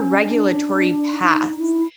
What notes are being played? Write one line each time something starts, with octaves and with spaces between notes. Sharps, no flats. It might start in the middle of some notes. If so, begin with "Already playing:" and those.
Already playing: C#4
D4
D#4
D#4
E4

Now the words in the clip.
regulatory path.